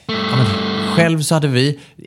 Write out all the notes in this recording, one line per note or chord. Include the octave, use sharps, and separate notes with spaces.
G2 A3